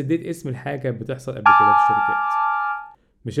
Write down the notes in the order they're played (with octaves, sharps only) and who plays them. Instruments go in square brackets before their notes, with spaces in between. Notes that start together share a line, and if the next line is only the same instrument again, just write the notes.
[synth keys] G#5 A5 D6 F6